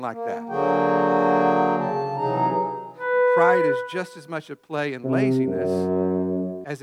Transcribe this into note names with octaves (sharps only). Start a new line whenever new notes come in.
A#3
D3 F#3 A#3 F#4 G#4 G5
C#3 A5
C3 E3 F#3 D#4 G#4 A#5
B4
C3
F#2